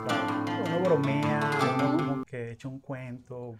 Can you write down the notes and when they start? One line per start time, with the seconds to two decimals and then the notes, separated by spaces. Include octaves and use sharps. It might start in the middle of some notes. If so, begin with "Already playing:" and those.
Already playing: A2
0.09 F3 C4 D4
0.28 A2
0.47 F3
0.65 F3
0.85 A2
1.03 A3
1.23 A2
1.41 A3
1.52 G#4
1.59 C3 G4 A4
1.79 C3
1.99 C3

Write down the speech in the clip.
Claro. Uno bromea, uno como que echa un cuento.